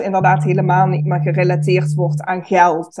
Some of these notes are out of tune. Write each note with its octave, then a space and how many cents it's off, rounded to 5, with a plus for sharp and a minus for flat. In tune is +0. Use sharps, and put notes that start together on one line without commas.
D3 +25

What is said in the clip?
inderdaad helemaal niet meer gerelateerd wordt aan geld,